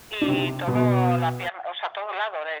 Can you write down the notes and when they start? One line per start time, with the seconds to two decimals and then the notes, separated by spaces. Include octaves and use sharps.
0.21 D4
0.28 C3 C4
0.67 B2 B3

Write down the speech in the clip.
y todo la pierna, o sea, todo el lado,